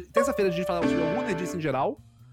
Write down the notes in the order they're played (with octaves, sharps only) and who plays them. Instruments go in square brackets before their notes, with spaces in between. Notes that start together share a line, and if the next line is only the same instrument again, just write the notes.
[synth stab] C#5 [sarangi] D5
[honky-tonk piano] C3 A3 D4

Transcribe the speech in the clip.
Terça-feira a gente fala sobre alguma nerdice em geral.